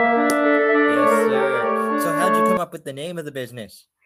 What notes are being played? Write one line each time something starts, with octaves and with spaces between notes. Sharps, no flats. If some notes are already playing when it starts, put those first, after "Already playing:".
Already playing: A#3 E5
D4
A4
E5
D4 D5
C#5
A3
A#4
A4
G4 C#5
A#4
D5
A3 C#5
D4
A3